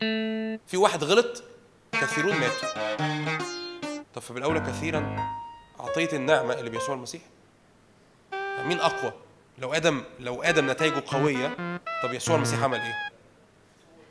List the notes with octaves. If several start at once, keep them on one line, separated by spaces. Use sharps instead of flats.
A3
A3
A3
D#3
C5
D#5
G#2
D3
D#3
F4
D4
G1
G#1
A#5
C#5
A#4
C5
G4
G4
E4
D3
B3
F3
E5
A#2
G#5